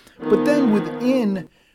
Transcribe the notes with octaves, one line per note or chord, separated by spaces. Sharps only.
D#3 F3 B3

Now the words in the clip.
but then within